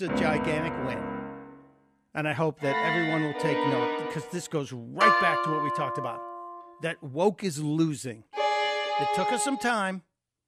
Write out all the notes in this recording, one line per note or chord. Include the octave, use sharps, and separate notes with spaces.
F#1 C#2 B3
A3 F5 F#5 B5 A6 A#6
B3 D4 D#4 A#4 B4
F4 D5
G#4 D5
G#4